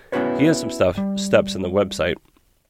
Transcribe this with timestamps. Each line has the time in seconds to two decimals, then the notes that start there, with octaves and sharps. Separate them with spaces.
0.12 B3 C#4 E4 F#4 B4 C#5
0.97 G3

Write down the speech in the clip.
He has some stuff steps in the website,